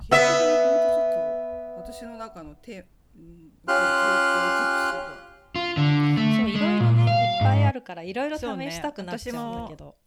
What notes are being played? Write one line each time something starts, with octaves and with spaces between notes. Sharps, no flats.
B3 E5
C#4 F4 G4 C6 F6 F#6
F4
D3
A3
G#3
A#2
F5
G#2